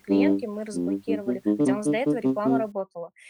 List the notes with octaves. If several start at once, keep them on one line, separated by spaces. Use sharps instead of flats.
G2
F2
G2
G2
B2
G#2
D3
C3
D3
D3
C3
C3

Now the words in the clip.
клиентке мы разблокировали, хотя у нас до этого реклама работала.